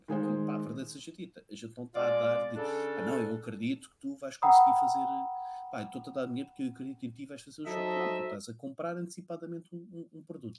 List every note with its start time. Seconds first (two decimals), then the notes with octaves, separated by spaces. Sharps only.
0.08 D#3 G#3 G#4 C5
1.95 G#3 F4 D5
2.56 C#3 D4 A4
4.42 F#5 G5 A#5 B5 D#6 E6
7.67 F#3 D#4 A4 C5 D#5 E5